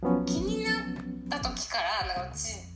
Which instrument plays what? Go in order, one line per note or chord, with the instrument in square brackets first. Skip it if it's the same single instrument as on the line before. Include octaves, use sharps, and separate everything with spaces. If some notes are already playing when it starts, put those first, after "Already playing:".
[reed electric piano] F3 F#3 B3 C#4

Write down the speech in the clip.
気になった時からなんかうち